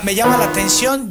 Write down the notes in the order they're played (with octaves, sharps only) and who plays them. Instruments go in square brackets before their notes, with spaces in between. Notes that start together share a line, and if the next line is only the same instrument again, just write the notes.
[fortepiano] D#3 B3 F4 B4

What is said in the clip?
Me llama la atención.